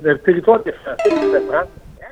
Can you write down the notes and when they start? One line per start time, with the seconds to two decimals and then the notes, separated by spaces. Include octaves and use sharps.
0.99 E5
1.05 D#5
1.11 E4
1.16 D4
1.22 G4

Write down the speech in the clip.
territoire défensif qui se fait prendre,